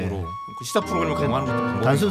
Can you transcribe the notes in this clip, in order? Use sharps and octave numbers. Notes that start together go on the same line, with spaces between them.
C#6
E2 G3 D#4 C6
F#2 A#2 D#3 B3 A#4 D5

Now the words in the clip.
쪽으로 그 시사 프로그램을 강화하는 것도 방법인 것 단순.